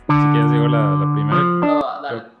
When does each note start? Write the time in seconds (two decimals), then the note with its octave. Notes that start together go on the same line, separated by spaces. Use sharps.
0.09 D3
1.32 F3
1.63 D4